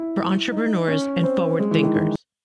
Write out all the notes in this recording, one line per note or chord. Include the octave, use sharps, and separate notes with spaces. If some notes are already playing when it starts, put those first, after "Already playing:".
Already playing: E4
D#4
C#4
C4
G#3
E3
D#3
E3